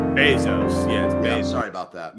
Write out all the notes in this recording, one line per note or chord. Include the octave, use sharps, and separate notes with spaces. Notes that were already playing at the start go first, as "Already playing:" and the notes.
Already playing: F2 C3 D#3 A3 D#5 F5
F2 C3 D#3 A3 F5
D5
C5
F2 D3 G3 C5
D5
C5
D3 G3 D5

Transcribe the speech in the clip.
Bezos. Yeah, it's yeah, Bezos. Sorry about that.